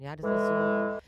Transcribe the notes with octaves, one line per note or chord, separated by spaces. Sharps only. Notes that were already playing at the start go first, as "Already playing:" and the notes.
A2 E3 G#3